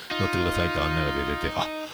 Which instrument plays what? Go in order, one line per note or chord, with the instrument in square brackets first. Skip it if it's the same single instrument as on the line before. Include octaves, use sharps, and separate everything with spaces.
[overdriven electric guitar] D#4 [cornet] F4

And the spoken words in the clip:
乗ってくださいって案内が出てて、あ、